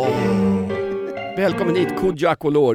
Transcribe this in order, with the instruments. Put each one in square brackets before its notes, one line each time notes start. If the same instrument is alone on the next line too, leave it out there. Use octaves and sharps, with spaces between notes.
[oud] D4 F#4 A4
G3 A4 A#4
C#4 G4
F5
F3 A#3
D3 F#4 G4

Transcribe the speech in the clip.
Åh. Välkommen hit, Kodjo Akolor.